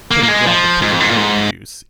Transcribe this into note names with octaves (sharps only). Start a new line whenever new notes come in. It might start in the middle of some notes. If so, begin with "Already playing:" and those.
A#3
A#3
G#3
F3
G#2
F2
G#2
A#2
G#2